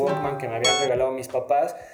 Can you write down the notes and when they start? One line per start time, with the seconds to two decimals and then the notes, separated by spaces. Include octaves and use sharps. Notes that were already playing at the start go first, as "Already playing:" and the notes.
0.06 D#3 C4 G4
0.65 A4 C#5 F#5 C#6